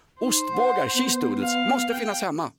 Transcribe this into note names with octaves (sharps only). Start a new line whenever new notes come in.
D#4 C5
F#5
B3
F5
G5